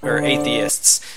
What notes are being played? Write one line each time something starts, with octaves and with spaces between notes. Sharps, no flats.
D3 C5
D5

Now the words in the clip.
or atheists,